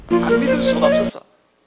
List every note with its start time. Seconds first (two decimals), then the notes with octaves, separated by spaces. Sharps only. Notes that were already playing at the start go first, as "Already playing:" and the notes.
0.11 A#1 A#2 F4
0.29 A#4
0.47 C5
0.65 C5
0.84 C#5
0.92 D#5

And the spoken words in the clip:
안 믿을 수가 없었어.